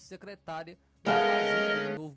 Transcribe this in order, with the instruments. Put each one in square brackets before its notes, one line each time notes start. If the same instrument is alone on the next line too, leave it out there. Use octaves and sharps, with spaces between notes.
[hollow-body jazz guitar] G#3 A3 [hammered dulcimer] B3 F5 [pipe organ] A#4 D#5 [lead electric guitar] C#5 G#5